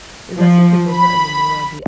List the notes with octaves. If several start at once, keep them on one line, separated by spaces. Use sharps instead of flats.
F3
B5